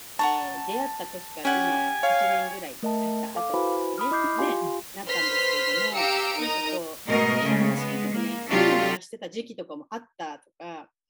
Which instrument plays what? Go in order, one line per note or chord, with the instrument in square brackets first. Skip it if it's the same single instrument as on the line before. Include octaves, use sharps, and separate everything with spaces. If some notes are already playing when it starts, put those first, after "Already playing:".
[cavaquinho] F#5 A#5 C#6 [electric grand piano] A5
[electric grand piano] C#4 [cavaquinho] G4 F#5 [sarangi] G#5
[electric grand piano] C#5 [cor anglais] F5
[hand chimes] A3 A#4 D#5 E5 A5
A4 F5 D6
E4 F#4 B4 C5 G#5 B5
B5 D#6 F6
E4 D#5 D6 G6 C7
F4 G4 F5 G#5 C6
[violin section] B4 C5 C6 F6 B6
G4 F5 A#5 E6 C#7 D7
D#4 A#4 A#5 D#6
[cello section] G#2 B2 A3 A#4 D#5
C#3 G#3 A3
G#3 B3
A#3
C3 F#3 D4 F4 G4 A4